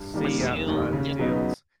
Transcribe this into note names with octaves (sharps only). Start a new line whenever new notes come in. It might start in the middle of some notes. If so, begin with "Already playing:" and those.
Already playing: G2
D#3 G3 A#3
F1
D#2 D#3
C#3
F#3 B3 D#4